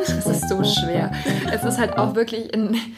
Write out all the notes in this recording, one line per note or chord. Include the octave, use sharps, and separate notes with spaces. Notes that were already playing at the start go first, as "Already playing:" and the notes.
Already playing: D#5
E2
C#3 E3 G#3
E2 G5
C#3 E3 G#3
D2 F#5
C3 D#3 G3
D2
C3 D#3 G3
E2 F5
B2 G#3 C4 F#5
E2
D5
B2 G#3 C4 F5